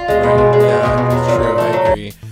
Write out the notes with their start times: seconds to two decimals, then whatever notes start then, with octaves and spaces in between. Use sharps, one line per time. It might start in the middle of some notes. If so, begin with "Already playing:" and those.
Already playing: F4
0.08 G#3
0.23 B2
0.38 B2
0.53 G#3
0.68 G#3
0.83 B2
0.98 B2
1.12 F#3
1.28 A#2
1.43 A#2
1.58 A3
1.74 F#3